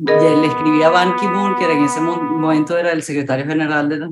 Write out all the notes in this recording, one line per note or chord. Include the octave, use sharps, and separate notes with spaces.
B3 G#4 A#4 D#5